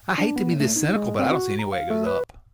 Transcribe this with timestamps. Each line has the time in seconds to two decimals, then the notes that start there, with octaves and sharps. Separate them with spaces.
0.18 D4
0.36 B3
0.60 A3
0.76 D#4
0.96 G#3
1.19 C4
1.31 F#4
1.59 A#5
1.72 F5
1.90 A3
2.06 B4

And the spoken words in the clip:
I hate to be this cynical, but I don't see any way it goes up.